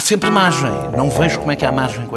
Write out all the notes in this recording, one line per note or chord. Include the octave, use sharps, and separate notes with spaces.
E3 F#4
E3
C#2
C#2
D2
D2
D2
G#3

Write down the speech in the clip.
sempre margem. Não vejo como é que há margem com